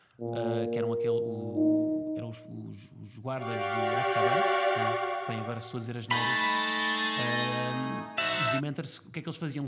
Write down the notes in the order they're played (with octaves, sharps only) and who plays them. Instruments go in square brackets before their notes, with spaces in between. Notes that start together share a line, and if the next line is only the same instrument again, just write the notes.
[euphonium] A#2
A#4
A#2
D#4
[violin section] F#4 G4 D5 F5 C#6
[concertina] A3 D#4 G#5 [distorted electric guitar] D#5 C6 [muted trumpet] A5 [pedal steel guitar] B5
[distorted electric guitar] F3 D5 [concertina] D#4 C5 [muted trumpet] F#4 [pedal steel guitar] E5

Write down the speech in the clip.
uh, que eram, aquele, o, eram os, os, os, guardas de Azkaban, não é? Bem, agora se estou a dizer as neiras, uh, os Dementors, o que é que eles faziam?